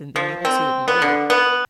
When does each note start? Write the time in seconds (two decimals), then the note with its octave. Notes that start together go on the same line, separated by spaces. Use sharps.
0.16 F3
0.45 C4
0.88 B3
1.02 D3
1.30 B3